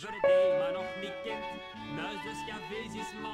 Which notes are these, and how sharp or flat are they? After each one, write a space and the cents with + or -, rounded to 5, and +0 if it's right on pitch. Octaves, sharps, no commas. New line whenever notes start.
C#5 +0